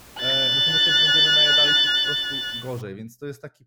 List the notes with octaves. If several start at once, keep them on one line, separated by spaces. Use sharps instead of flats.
F#6 A6